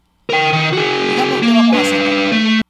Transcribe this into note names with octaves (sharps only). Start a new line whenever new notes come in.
A#4 G5
D#3
F#4 G#4
A#3
D4 B4
A3